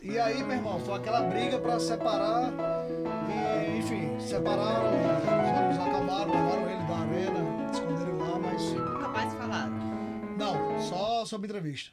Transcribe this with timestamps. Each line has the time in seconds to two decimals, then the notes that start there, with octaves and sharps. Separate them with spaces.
0.09 C#3
0.25 C#4
0.40 G#3
0.55 A2
0.71 B2
0.87 B2
1.03 B2
1.08 E5
1.18 C#4 F#4 F#5
1.30 F#4 F#5
1.34 E3
1.42 C#5
1.50 E3 B4
1.64 E3 C#5
1.77 B4
1.81 E3
1.88 C#5
1.96 E3 E4 E5
2.11 C#4 E4 E5
2.27 E3
2.43 C#4
2.59 E3 E4 E5
2.74 B3
2.89 E3
3.05 A3 E4 E5
3.21 D#3
3.29 G#5
3.36 D#3 F#5
3.45 E5
3.52 E3 D#4 D#5
3.67 A2
3.83 A2
3.99 B3
4.14 B3
4.30 E3
4.45 B2 C#5
4.61 A3
4.70 C#5
4.77 B2 E4 E5
4.92 C#4 D#4 D#5
5.04 E4 E5
5.07 D#3
5.24 G#3 E4 E5
5.39 B2 F#5
5.47 G#5
5.55 C#4 F#4 F#5
5.70 C#4
5.80 A5
5.85 C#4 G#4 G#5
6.02 C#4
6.18 E3
6.28 A5
6.33 C#4 G#4 G#5
6.48 A3
6.64 A3
6.79 A2
6.96 A2
7.11 F#3
7.26 E3 G#4 G#5
7.42 A3
7.58 C#4
7.73 C#4 B4 B5
7.89 C#4
8.05 F#3
8.20 E3 B4 B5
8.36 G#3
8.43 A4 A5
8.52 E3
8.67 B2
8.77 E6
8.83 B2 D#6
8.95 C#4 C#6
9.04 B5
9.14 A2 A4 A5
9.29 A2
9.44 A2
9.61 A2
9.76 A2
9.92 G#3
10.07 G#3
10.23 G#3
10.39 C#4
10.54 D#3 G#4 G#5
10.70 A3
10.85 A3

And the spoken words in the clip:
E aí, meu irmão, foi aquela briga pra separar. E, enfim, separaram, os ânimos acalmaram, levaram ele da arena, esconderam ele lá, mas. E nunca mais falaram. Não, só sobre entrevista.